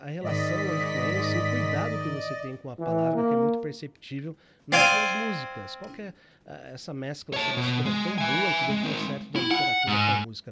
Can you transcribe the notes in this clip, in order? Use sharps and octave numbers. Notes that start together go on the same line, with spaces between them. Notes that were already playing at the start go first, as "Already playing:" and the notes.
G#2 D#3 D5 D#5 B6
E3
A#3
C4 D5 F5 G#5
C#5 A5
B2
G#3
E5 G#5
G#3
G#3 C4
E4
F#5
G#2